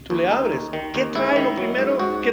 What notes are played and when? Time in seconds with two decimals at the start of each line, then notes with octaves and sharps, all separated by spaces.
0.10 D#2
0.31 D#4
0.52 D#2
0.73 D#3
0.95 D#2
1.15 G#2 E4
1.36 D#3
1.57 F#3
1.78 G#2
1.99 G#2 F#4